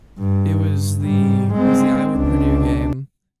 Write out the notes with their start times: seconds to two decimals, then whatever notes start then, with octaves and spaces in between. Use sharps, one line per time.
0.19 G2
1.01 G#2 G3
1.53 G#3 C4
2.16 C#2 D4